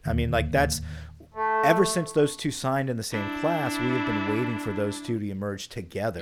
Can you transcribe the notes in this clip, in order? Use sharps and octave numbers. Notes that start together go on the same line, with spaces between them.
D1 D#2
A3
D4 E4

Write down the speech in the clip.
I mean, like that's ever since those two signed in the same class, we have been waiting for those two to emerge together.